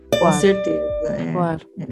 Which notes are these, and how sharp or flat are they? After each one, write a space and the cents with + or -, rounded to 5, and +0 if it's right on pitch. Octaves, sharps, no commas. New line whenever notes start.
D5 +20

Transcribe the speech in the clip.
Com claro, certeza. É, claro, é.